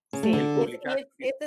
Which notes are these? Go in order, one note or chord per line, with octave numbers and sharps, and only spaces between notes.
C#3
A3
D3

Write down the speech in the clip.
Sí, este